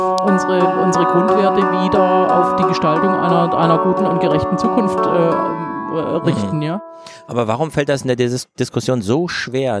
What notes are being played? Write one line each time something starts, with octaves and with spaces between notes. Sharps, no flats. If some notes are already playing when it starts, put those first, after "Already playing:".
Already playing: F#3
D4
F#3
B3
F#3
D4
F#3
B3
F#3
D4
F#3
A3
F#3
D4
F#3
A3
E4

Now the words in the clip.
unsere, unsere Grundwerte wieder auf die Gestaltung einer, einer guten und gerechten Zukunft äh, äh, richten. Mhm. Ja? Aber warum fällt das in der Dis Diskussion so schwer?